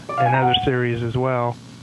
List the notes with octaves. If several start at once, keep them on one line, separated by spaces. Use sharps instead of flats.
D5
F5
G#5
A#5
F#5